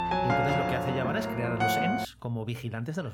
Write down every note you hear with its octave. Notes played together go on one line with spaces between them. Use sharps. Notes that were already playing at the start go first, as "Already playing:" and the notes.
Already playing: F2 A5
F#3 G#5
D3 F5
F2 F5
F2
F#3
A2
A#3
F3
A2 F#5
A2